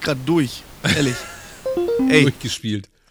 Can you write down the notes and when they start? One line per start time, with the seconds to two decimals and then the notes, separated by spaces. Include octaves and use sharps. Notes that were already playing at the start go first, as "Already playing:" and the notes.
1.66 C5
1.77 F4
1.88 A#4
1.99 C4